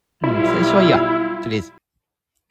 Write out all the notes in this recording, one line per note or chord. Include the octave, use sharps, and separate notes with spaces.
B1 G3 E4 F4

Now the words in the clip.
うん、最初はいいや。とりあえず。